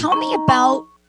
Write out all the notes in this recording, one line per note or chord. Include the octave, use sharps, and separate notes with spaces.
D#4 C#6
C#6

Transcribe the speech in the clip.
Tell me about